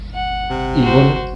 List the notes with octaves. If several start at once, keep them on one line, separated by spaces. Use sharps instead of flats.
F#5
C3
F#4 C5